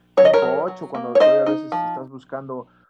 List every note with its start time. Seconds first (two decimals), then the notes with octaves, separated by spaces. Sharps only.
0.17 F#3 C#5
0.25 D#5
0.33 A#4 C#5
0.42 F#3
0.68 F#3
0.95 A#3
1.15 C#5
1.20 D#4 C5 D#5
1.46 D#4
1.72 F3